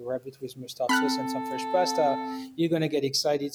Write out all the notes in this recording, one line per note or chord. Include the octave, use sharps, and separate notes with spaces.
C4 A4 B5 F6 F#6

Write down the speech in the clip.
a rabbit with mustard sauce and some fresh pasta. You're going to get excited.